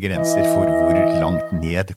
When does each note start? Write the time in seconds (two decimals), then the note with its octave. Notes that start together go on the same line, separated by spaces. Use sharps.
0.15 E3 D#5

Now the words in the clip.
grenser for hvor langt ned